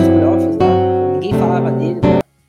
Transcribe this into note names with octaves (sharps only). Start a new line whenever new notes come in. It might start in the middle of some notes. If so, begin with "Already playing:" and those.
Already playing: G2 F#3 C4 E4
G2 F#3 C4 F#4
C3 F#3 A3 D4
C3 F#3 A3 D4